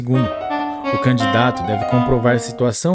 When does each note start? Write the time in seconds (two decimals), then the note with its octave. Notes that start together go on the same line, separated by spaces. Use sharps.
0.14 D#4 C#5
0.23 D#5
0.32 E5
0.41 F#5
0.50 D4
0.84 C#4
1.19 C4 F5
1.55 G5
1.64 F#5
1.72 F5
1.82 D#5
1.90 B3 F5
2.26 A#3